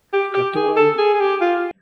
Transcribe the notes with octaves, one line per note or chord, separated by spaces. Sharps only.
G4
G4
G#4
A4
G#4
G#4
G4
F4